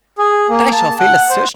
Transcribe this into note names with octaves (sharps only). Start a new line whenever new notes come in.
G#4
A#3
A5
F#5
C5